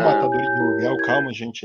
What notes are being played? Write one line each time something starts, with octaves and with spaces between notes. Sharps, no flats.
E4 G4 C#5 G#5
G6
G6
E4 G4 A#4 C#5
G#6
G6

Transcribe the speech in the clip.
matador de aluguel, calma, gente.